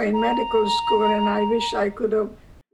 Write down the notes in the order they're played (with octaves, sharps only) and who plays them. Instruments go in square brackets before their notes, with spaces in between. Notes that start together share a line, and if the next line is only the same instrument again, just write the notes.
[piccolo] A#5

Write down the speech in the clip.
in medical school and i wish i could have